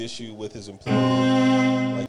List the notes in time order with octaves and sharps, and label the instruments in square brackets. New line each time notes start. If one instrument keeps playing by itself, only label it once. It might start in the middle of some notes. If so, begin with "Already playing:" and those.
[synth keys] B2 G#3 [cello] C4